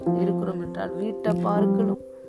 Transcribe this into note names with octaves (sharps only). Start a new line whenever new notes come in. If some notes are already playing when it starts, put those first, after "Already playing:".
F3
F3
G3